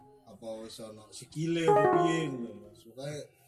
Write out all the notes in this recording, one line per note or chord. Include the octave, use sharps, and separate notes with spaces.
G#4
D#5
F#4
F4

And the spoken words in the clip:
apa wis ana sikile apa piye ngono supaya